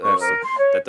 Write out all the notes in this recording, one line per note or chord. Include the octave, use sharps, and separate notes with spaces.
C#6
A#4
C6
C#5